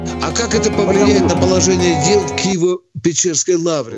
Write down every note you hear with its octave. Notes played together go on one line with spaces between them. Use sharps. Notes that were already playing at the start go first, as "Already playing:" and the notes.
Already playing: E2 F3
C4
C4
E2 G#3
E2 F3
F#2
F2 F3
G2 F#3
F#2
F2
F#2 C#3
F#3
B3
C#3
B3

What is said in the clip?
А как это повлияет Потому на положение дел в Киево-Печерской лавре?